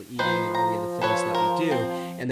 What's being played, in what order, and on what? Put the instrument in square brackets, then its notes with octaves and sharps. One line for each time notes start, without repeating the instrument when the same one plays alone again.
[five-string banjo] D#3 B4 C5 [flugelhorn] F3
[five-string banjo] A#5
A4 B4 C#5
A#4
C4